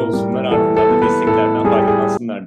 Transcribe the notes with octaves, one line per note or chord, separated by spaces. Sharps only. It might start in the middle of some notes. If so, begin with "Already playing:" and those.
Already playing: A2 A#4
G3
E3 A4
A4
B3
B4
A2 A4
G3 G#4
G4
G#4